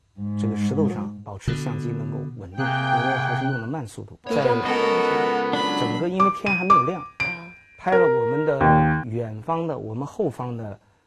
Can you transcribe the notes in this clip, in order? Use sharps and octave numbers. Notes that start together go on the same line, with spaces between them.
G#2
B2 D3
C3 A#3 G#4 G5 F#6
B3 A4 C#5
G#3 C#4 F#4 A4 A#4 D#5
F#3 D4 B5
D6
D#7
D6
D7
A#4
D#2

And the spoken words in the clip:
这个石头上，保持相机能够稳定。因为还是用了慢速度。第一张拍下了什么？整个因为天还没有亮，啊，拍了我们的远方的、我们后方的